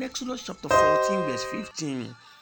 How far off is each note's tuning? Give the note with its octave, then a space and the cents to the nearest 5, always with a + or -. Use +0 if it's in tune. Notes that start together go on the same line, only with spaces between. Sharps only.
G4 -35 C5 -10 D#5 +0